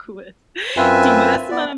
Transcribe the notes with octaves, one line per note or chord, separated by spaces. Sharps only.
F#2 C4 F4 B4 E5 G#5
B3 D5